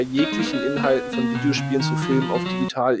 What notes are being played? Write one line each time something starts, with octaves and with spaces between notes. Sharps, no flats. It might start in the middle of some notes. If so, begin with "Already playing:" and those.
C#4
D#4
G#3
A#3
B3
C#4
A#3
B3
A#3
B2
C#3
D#3
F3
D#3
F3
F3
F#3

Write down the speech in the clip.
jeglichen Inhalten von Videospielen zu Filmen auf digital